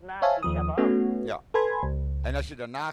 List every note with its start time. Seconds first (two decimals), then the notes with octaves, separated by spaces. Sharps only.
0.22 C5 C#5 E5 F5 G#5 A5
0.43 D#2 F3 D#6
0.77 A3 B3 C#4 F#4
1.54 A4 B4 G#5 B5 C6 G#6
1.83 C#2